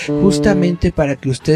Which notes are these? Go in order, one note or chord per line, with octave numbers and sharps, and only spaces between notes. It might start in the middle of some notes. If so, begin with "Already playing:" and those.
D3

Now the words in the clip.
justamente para que ustedes